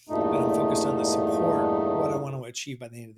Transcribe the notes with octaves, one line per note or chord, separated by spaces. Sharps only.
E2 G2 A#2 A3 D#4